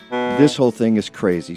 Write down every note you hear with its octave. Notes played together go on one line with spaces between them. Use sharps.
B2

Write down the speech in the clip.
This whole thing is crazy.